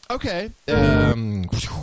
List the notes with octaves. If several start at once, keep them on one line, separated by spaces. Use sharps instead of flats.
G1 D3 A3 A#4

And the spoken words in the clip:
Okay. Um,